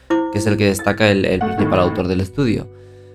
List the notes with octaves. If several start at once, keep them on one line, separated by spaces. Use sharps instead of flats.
E4 C5 D6
A6
A3 F#5
D#2 A2 D#3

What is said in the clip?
que es el que destaca el, principal autor del estudio.